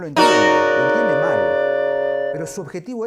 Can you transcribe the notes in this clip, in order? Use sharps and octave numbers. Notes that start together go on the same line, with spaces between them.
C#3 D#4 F#4 A#4 D5